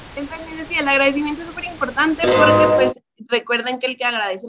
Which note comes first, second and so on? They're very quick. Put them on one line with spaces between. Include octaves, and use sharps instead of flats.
B2 E2 G#2